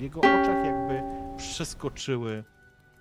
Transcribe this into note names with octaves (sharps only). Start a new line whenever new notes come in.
C#4 G4